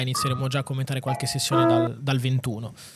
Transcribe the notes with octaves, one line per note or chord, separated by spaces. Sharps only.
D6 D#6
F5 G#5
E4 C5 A#5 D#6